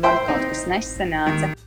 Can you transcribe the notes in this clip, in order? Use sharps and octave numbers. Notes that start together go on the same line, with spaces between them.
C5 E5 G5 C6
C4 D#4
D#3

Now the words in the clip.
man kaut kas nesanāca.